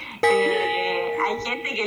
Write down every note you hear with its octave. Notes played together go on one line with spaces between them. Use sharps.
A#4 G#5 B6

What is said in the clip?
eh, hay gente que